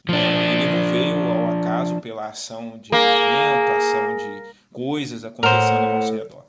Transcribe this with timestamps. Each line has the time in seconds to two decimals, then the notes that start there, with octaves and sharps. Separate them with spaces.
0.09 F3 D4
2.92 A#3 G#4
5.43 A2 A#4 C5 F#5